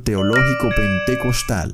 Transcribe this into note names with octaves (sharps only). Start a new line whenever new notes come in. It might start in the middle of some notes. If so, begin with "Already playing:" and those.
D5 F#7
D6 F6 A#6 D7
G#6 C#7 E7